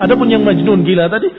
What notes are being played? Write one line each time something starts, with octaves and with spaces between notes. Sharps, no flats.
C#2